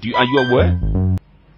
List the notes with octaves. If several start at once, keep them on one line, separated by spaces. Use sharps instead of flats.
B5
G6
F2
G#1
F#2